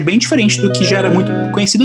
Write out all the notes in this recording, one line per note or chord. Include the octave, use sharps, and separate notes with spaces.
B2
B2
B2 B4
D#5
B2 C#5
G#4
B4
G#3 D#4
F#3 C#4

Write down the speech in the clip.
bem diferente do que já era muito conhecido